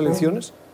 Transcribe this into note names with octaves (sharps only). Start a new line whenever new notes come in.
E3
F#3
F3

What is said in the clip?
elecciones?